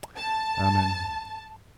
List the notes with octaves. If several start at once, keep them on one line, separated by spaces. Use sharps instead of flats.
A5